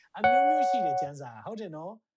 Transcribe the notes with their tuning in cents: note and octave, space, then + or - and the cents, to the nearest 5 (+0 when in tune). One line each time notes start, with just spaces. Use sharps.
C#5 +0 F#5 +0